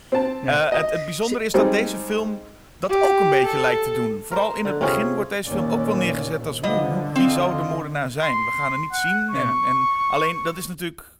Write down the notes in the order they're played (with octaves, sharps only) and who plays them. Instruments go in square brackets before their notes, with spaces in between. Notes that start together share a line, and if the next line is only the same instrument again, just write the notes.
[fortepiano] C4 A5
D#5
G3 G#3 C4 D#4
[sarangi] G4
A4
[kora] A#4 C5
D3
C3 C#4 F4 G#4
[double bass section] A1 D#2 A#2 [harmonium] C#4 D5
[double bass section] D3 [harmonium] F3 B3 [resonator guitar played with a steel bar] G3 D#5
[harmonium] F2 F4 D#5 [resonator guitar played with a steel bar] C4
[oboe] C6
F#5
C#6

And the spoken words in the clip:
Ja. Eh, het, het bijzondere is dat deze film dat ook een beetje lijkt te doen. Vooral in het begin wordt deze film ook wel neergezet als hoe, hoe, wie zou de moordenaar zijn. We gaan het niet zien. Ja. En, en alleen dat is natuurlijk,